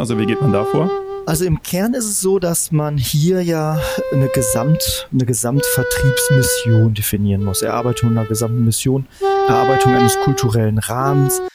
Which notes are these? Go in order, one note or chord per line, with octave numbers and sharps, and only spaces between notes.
G4
C5
B4
A4
G4
E4
F#4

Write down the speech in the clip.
Also wie geht man da vor? Also im Kern ist es so, dass man hier ja eine Gesamt, eine Gesamtvertriebsmission definieren muss. Erarbeitung einer gesamten Mission, Erarbeitung eines kulturellen Rahmens.